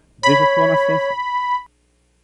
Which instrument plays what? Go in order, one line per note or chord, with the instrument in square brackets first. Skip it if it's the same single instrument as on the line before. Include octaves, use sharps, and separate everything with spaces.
[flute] C#5 [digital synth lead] B5